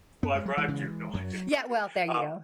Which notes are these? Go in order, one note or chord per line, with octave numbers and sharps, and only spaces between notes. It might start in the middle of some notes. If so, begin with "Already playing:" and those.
F#2 B3
G#3
F#3
E3 G#3
C#3
F#2 F#3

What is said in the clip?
well, I bribed you. No, I didn't. Yeah, well, there you um, go.